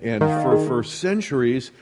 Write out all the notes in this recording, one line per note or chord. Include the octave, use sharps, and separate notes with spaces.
D#3 F5
D5
G#4
D#4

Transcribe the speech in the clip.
and for, for centuries,